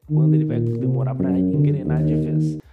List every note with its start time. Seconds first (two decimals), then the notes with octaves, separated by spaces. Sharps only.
0.10 D#3
0.49 A#2
0.80 C3
1.19 F#2
1.53 D3
1.85 D#2
2.26 D#3